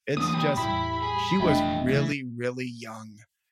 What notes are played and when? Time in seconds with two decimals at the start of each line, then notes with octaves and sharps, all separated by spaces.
0.17 D3 E3 G#3 A#3 B3 D#6
0.34 G#2 F#3 G3 G5 B5
0.57 E2 A2 G3 E4 B5 B6
1.02 G3 G#4
1.40 F1 E2 F3 A3 D4 D#5 E5 G5
1.89 C#3 E3 A3 A#3 G#6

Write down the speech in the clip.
It's just, she was really, really young